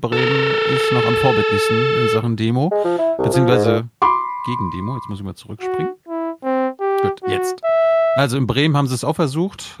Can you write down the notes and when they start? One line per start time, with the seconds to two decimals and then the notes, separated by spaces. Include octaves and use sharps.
0.13 A4 A#4
2.71 G#3
2.84 F3
2.98 E4
3.18 C2
3.33 F3
3.50 G#2
3.65 A#2
4.02 B5 C6 D6
5.61 F#4
6.08 E4
6.44 C4
6.80 G4
7.23 F#4
7.65 E5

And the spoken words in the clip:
Bremen ist noch am vorbildlichsten in Sachen Demo, beziehungsweise gegen Demo. Jetzt muss ich mal zurückspringen. Gut, jetzt. Also in Bremen haben sie es auch versucht.